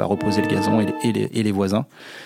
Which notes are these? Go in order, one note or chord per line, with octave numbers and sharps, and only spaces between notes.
A#3 D#4 A4 A5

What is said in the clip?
à reposer le gazon et les, voisins